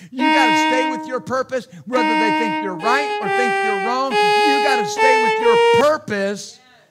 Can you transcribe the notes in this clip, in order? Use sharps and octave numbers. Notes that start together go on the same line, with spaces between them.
D#4
D#4
G#4
G4
G#4
A4
A#4